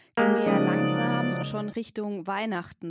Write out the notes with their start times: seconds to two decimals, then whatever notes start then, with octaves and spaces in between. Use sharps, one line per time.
0.17 G#3 A#3 G4
0.46 C#3 F3 F#3 D#4 D5 D#6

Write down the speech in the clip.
gehen wir ja langsam schon Richtung Weihnachten.